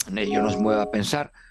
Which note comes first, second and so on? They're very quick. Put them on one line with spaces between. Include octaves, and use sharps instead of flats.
G#4 C#4 F#5 D#5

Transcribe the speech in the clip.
ello nos mueva a pensar,